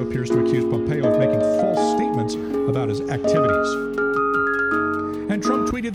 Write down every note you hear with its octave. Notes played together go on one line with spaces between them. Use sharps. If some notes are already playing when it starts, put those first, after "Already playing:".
Already playing: A#3 F4 G#4
A#3 C#4 F4 G#4
A#3 D#4 G#4 D#5
C#5
D#5
F5
A#3 D#4 G#4 G#5
C#4 G#4
A#3 C#4 G#4 D#5
D#6
F6
C#4 G#4 F6
D#6
F6
G#6
F6
A#3 D#4 G#4 D#6
A#3 D#4 G#4 D#6